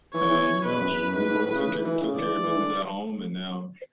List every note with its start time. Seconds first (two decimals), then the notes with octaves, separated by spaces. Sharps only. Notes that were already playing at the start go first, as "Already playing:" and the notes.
0.14 E3 C#5
0.31 E3
0.65 B2 B4
0.78 F#2
0.90 E2
1.03 F#2
1.16 G#2 B4
1.28 G#2
1.42 A2
1.54 C#3
1.67 E3
1.84 E3
2.01 C#3
2.18 E3 D5
2.43 E3
2.56 D3